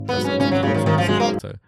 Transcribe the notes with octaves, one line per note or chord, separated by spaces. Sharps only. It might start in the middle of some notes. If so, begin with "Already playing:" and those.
Already playing: G#1
B3
G#2 F#3
C#4
G#1 C#4
F#3
G#2 C#3 F#3
D#3
G#1 D#3
F3
G#2 F#3 G#3
A#3